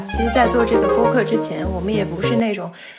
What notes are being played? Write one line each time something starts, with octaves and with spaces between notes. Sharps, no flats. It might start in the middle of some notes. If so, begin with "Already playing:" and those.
Already playing: G3
G#5
C#2 G5
F5
D#5
F3 A#4 C#5
G#4 C5
D#4 G4 A#4
C#5
G#4 C5
D#3 A#4 C#5
D#4
D#2
D#3
C3 A#4 C#5